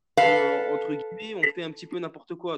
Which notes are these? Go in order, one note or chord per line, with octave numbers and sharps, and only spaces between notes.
A4 B4 F5